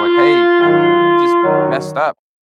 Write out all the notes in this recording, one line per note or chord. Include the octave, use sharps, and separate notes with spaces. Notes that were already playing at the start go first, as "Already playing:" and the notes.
Already playing: F4
G#2 D#3 F#3 F4
F#2 D#3 F#3